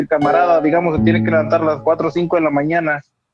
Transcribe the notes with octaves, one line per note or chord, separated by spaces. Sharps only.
C#4 G#4 F#5
A2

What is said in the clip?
el camarada, digamos, se tiene que levantar a las 4 o 5 de la mañana,